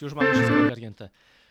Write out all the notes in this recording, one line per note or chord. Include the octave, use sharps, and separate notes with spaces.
C4 A4
A#2
D4